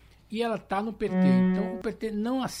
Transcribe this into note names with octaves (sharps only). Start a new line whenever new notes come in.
F#3